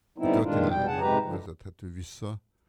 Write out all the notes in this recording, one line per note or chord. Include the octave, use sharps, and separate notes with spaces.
D3 G3 B3 C4 D#4 E4
G2 A#2 D#3 G#3 D4 F4
B2 G3 G5
C#3 G#4 F#5 A5
G#2 C3 G#3 G4 B4 A#5
D3 F3